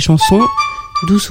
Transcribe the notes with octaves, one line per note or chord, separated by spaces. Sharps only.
A5
C#6
D6
D6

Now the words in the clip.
chansons douces